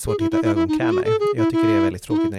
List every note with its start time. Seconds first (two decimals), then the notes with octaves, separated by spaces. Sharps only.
0.07 G#4
0.19 E4
0.31 E4
0.44 E4
0.55 E4
0.68 D#4
0.80 E4
0.92 F#4
1.05 A4
1.20 G#4
1.37 E4
1.53 E4
2.10 D#4
2.18 E4